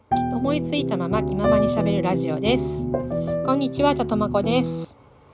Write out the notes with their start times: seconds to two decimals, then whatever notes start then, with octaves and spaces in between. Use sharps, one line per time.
0.11 E1 G5
0.44 E3
0.77 C3
1.11 D2
1.44 E1 D5
1.78 E3
2.11 C3
2.45 D2
2.77 E1
2.94 C5
3.10 E3 D5
3.27 D5
3.44 C3
3.77 D2
4.10 E1
4.44 E3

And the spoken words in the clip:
思いついたまま気ままにしゃべるラジオです。こんにちは、ちゃとまこです。